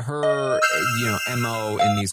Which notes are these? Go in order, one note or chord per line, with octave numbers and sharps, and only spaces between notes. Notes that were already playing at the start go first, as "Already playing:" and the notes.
D#5
E6 F6 G6 C7 E7 F7
F5 E6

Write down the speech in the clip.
her you know mo in these